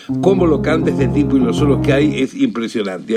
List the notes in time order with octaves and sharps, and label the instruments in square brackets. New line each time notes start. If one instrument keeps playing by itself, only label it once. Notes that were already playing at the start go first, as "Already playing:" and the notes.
[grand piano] C3
F3
C2
G#3
C3
F3
C2
G#3
C3
F3
C2
D#4
C#3
G#3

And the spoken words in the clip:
Cómo lo canta este tipo y los solos que hay es impresionante.